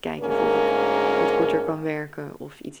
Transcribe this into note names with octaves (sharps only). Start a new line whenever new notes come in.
D2 G#2 A#3 C#4 G#4 A#4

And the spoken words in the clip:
kijk even of ik wat korter kan werken. Of iets